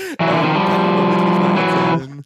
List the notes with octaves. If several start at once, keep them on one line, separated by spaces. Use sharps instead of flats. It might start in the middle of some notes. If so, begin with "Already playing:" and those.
E3 F#3
D3 E3
D#3 F3
F3 G3
E3 F#3